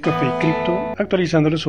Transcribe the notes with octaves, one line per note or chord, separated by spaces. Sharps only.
A2 E3 B3
A3